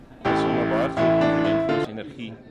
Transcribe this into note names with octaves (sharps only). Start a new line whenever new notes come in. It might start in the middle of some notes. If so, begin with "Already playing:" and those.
A1 A2 E3 G4
A1 A2 E3 E4
D4
E4
D3 F4